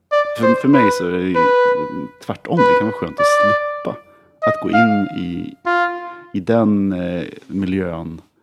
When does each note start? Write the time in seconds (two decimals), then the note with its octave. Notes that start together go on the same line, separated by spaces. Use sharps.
0.12 D5
0.43 C5
0.73 B4
1.35 B4
2.58 B4
3.19 D5
4.43 D#5
4.74 F5
5.66 F4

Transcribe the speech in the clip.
för, för mig så är det tvärtom, det kan vara skönt att slippa att gå in i, i den eh, miljön